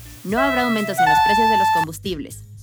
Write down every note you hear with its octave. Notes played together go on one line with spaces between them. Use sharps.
E5
F#5
A5